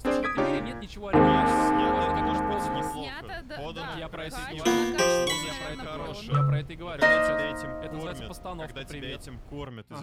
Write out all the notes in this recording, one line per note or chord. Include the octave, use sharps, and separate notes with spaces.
C4 D4 G#4 C5 D5
D#6 G#6 B6 D7
C#3 D4 D#4 F4 G4 C#5
A#2
D#2 D#3 G#3 C4
A#3 B3 F4
F3 G4
B5 C#6
C#3 E6
A#3 D#4 C5 D#5